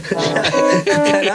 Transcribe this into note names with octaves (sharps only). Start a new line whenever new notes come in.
C2 D3 E3
C4 D#4 B4 C#5
D4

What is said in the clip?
ja, keine